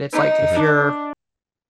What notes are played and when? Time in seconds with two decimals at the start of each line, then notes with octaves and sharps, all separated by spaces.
0.13 D#4
0.56 D4